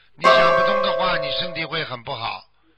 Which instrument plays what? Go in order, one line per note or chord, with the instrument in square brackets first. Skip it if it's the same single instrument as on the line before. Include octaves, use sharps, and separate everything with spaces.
[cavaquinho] C5 C#5 E5 D6